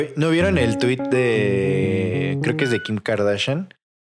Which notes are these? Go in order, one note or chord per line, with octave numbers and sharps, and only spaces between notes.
F2
C#4
C#4
G4
B2
C#3
G#2
C#3
D#3
F#6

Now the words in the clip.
¿no vieron el tweet de. Creo que es de Kim Kardashian?